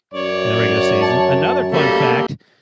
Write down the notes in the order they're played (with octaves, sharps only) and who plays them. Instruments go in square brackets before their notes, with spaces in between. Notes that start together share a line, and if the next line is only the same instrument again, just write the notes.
[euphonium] F#2 [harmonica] C#5 D5
[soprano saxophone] A5
[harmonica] G3 A3 [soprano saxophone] A#3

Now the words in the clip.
in the regular season. Another fun fact: